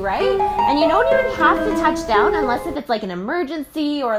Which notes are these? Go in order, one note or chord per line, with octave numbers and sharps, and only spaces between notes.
G4
G#5
A#5
E5
C5
E4
D#4
E4
G#4
C5